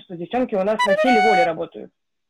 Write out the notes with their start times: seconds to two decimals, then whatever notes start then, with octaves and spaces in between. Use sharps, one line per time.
0.79 B5
0.88 D5
0.97 D#5
1.06 F#5